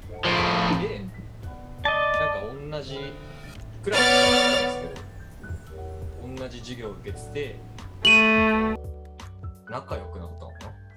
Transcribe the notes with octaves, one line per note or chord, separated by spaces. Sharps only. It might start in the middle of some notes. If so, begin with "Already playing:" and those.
A2 F3
D5 D#5 A5
B3 C#5 D5 F6 A6
A3 D#7 F#7